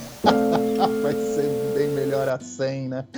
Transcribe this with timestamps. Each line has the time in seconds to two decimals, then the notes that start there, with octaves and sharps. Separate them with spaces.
0.24 A3 C4 D5 F5